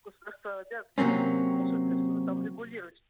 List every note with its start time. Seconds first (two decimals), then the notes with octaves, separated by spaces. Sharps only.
0.98 C3 F#3 A#3 C4 C#4